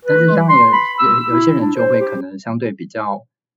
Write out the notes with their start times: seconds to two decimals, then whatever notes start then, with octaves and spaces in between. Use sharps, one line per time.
0.05 B4
0.49 C6
0.73 B5
0.99 E6
1.30 E4
1.61 D4
1.76 C5
2.00 G4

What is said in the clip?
但是当然有有有一些人就会可能相对比较